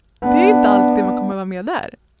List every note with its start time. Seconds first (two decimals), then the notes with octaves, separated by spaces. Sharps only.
0.23 B3 D4